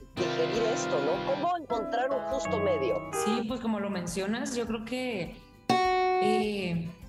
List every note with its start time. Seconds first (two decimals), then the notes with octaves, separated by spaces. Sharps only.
0.17 C3 D#3 G3 C4 F4 B4 F5
1.70 A3 C4 D4 E4
2.11 E3 G#3 A4
2.45 F#2 D#3 D#4 C#5
3.13 G4 G#4 A#4
5.69 F#4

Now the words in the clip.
digerir esto, ¿no? ¿Cómo encontrar un justo medio? Sí, pues como lo mencionas, yo creo que eh,